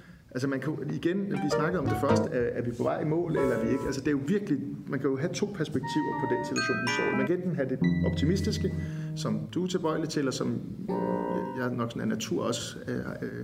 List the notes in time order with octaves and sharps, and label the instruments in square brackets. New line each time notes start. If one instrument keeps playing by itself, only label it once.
[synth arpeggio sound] G3 G5
A#4 D5 D#5
A2 F#4 F#5
G#2 A3 E4 A#4 C5 A#5
[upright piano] A4 B4 C#5 B5
[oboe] A#5
[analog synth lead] D4
[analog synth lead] E5 [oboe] D#6 [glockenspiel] G6 D#7
[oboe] D4 [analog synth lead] G#4 [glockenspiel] B5 B6 D7
[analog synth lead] G#3 [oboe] E5
[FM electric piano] F2 B6 [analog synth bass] D#3
[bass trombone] A#1 [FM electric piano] F#3 G4 A5 [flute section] B4 C5 A#5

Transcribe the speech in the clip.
Altså man kan igen, vi snakkede om det først, er, er vi på vej i mål, eller er vi ikke? Altså det er jo virkelig, man kan jo have to perspektiver på den situation, vi står i. Man kan enten have det optimistiske, som du er tilbøjelig til, og som jeg nok sådan af natur også er,